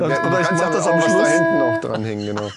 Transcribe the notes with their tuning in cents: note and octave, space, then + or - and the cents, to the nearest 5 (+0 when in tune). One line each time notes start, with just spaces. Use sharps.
E4 +40
E4 +0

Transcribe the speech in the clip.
das- Wer- Oder du ich kannst mach ja das auch am was Schluss. da hinten noch dran hängen, genau.